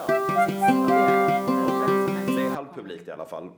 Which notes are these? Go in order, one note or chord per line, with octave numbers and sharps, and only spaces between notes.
G4 E5
G3
F5
G3
G5
C4
G4 F5
G3
G3
C4
G4
G3
G3
C4